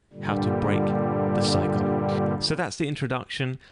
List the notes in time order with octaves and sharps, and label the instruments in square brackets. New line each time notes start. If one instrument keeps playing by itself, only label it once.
[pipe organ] G2 A#2 D3 G3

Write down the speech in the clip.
how to break the cycle. So that's the introduction.